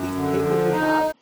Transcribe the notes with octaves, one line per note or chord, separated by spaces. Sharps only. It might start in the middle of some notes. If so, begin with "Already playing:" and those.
Already playing: F#2
D3
F3
D#4